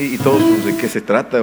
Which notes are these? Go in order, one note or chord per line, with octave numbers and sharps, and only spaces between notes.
C#3
C#4
D#4
E4